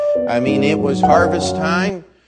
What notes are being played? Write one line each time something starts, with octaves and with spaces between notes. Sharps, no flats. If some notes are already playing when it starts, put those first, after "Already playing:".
Already playing: D5
B3
G#2
F#3
F#5
F#2 F5
F#3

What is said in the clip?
I mean, it was harvest time.